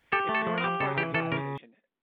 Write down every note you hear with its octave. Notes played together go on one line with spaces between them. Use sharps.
G4 A4
A3
A4
F3
A#4
G4
C#3 A4
E3 G4
E3 A4
C#3 A#4